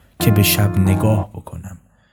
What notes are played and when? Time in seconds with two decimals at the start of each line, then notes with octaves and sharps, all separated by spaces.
0.20 F2 D#3 F4
0.85 F#2 D#3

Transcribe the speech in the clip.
که به شب نگاه بکنم